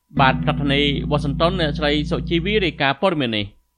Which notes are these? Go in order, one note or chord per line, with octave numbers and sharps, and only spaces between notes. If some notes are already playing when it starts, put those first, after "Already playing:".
A#1 D3 E3 B3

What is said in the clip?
បាទប្រធានាធិបតីវ៉ាស៊ីនតោនអ្នកស្រីសុជីវីរាយការណ៍ព័ត៌មាននេះ